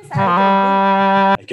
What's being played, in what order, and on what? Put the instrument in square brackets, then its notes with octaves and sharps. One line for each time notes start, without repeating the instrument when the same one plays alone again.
[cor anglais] G3
F3
G3